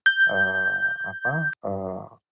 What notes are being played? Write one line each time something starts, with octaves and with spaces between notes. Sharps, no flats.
G6